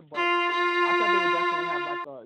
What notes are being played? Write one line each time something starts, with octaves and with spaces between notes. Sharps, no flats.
F4
F4